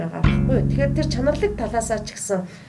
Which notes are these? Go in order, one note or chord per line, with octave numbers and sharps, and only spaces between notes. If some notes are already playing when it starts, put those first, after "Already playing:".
F#1 C#2 C#3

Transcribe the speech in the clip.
байгаа байхгүй. Тэгэхээр тэр чанарлаг талаасаа ч гэсэн